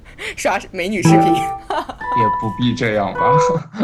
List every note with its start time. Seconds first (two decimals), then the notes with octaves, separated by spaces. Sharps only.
1.05 E3 G4 A4
2.01 A5 B5
3.15 B4 C#6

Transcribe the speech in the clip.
刷美女视频。也不必这样吧，